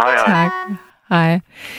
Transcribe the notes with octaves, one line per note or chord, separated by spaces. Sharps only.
B4
D#5
A5
B5
F#4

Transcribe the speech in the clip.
Hej, hej. Tak. Hej.